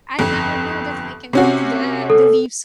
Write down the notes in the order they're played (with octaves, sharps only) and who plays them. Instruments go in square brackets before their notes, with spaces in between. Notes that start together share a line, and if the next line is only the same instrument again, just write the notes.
[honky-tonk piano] G1 F2
C3 C#4 F#4
[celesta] A4